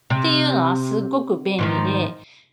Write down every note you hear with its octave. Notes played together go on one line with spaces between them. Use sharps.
C3
G#2 D#3 F3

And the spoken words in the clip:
ていうのはすごく便利で、